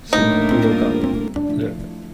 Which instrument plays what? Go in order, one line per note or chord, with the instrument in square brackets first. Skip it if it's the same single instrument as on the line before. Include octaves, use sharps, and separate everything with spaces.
[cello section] A2 [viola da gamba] A#3 D4 A#4 [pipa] D#4